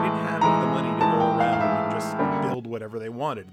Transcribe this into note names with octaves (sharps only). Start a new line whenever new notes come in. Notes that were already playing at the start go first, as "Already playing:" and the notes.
Already playing: A2 E3 G#3 A5
A2 E3 G#3 A#5
A2 E3 G#3 A5
G5
F5
F5
A2 E3 G#3 E5
F#2 D3 G3 A#3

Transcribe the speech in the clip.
didn't have the money to go around and just build whatever they wanted.